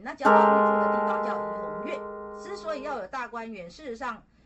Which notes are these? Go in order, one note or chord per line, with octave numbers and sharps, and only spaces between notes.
G#3 G4 A4 A#4